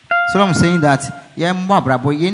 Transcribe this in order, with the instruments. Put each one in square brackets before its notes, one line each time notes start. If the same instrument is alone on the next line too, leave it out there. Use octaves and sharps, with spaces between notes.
[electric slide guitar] F5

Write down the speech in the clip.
So I'm saying that,